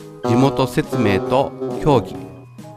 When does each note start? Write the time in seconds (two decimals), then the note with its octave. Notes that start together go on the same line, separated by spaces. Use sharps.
0.24 B2
0.92 C3
1.05 B2
1.18 C3
1.61 C3
1.69 B2
1.77 G2
1.86 F#2